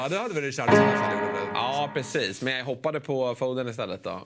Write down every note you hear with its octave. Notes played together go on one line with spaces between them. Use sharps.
A1 G#3